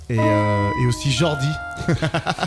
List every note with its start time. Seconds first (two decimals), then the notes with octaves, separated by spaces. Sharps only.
0.18 D#4 D#5 B5
1.18 F5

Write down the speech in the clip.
Et, euh, et aussi Jordi.